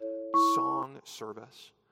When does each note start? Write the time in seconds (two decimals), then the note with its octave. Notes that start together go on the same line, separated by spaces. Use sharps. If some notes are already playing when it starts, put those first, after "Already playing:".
Already playing: E4 A4 C#5
0.34 E4 C#6